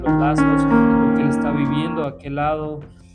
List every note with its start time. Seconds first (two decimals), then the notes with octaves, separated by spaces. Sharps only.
0.06 D#3
0.38 C#4
0.71 A#3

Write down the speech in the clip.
de los lazos, lo que él está viviendo a aquel lado.